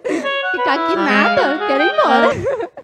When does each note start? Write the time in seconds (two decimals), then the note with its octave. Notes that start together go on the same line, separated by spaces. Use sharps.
0.24 C#5
0.44 F#5
0.58 B4
0.75 E4
0.95 G3
1.08 G#3
1.24 F5
1.37 F#4
1.60 G#4
1.79 G5
1.92 D#5
2.06 A#3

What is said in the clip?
Ficar aqui nada, quero ir embora.